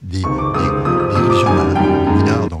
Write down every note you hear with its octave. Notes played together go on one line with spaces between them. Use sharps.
C#2 C3 D#3 C#6
D6
C#2 C3 D#3 D#6
F2 C3 F3 D#6
D#6
F2 C3 F3 D#6
D6
F#2 D#3 G3 G#5
F#2 D#3 G3 G5
F#2 D#3 G#3